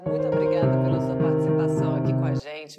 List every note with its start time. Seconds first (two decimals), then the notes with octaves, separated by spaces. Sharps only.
0.06 D#3 C#5
0.19 C5
0.32 D#3 A#4
0.46 C5
0.62 C3
0.92 C3
1.20 D#3
1.48 D#3
1.77 C3
2.05 C3